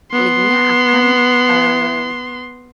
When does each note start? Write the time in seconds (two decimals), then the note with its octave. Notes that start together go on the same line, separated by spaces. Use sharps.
0.12 B3 C6